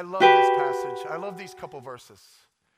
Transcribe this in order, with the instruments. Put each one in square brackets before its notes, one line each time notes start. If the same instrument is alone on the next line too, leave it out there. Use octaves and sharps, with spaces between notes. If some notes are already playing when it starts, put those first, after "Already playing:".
[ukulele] F#4 G4 B4